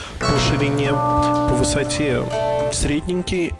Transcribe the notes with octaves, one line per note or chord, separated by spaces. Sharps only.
B1 E5 C#6
A#3 C4
D4
A3 D5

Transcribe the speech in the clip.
по ширине, по высоте средненький